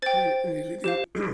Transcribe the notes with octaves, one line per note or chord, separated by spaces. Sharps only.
C5 G5 A6
G4 C5 F5